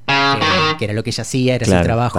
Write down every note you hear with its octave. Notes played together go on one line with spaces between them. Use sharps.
C#3
D#3
F#3
D#3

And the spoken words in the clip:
eh, que era lo que ella hacía, era su trabajo.